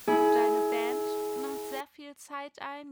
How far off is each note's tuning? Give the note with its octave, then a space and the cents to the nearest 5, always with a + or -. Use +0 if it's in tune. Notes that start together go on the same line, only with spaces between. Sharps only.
E4 -15 G#4 +20